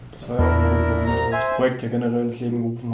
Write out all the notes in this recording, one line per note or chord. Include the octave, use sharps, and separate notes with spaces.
E2 B3 D4 E4 A#4
C2 A#5
C5 E5 G#5